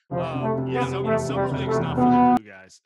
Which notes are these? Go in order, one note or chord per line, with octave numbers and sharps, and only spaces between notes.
F1 F3
C3
A3
C3
B3
F1
E2 A3
C3
G3
F1
A3
E2
B2 B3